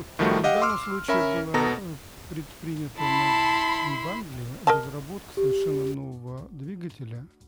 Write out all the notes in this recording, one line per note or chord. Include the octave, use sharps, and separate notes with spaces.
A2 D#3 F3 G3 A3 F#4
G4 D#5 F5 F#5
C6 D6 E6 F6
C#4 A#4 E5 B5
B2 B3 A4 A5 A#5 A#6
E4 A5 B5 C6
A#4 D#5 A5
G4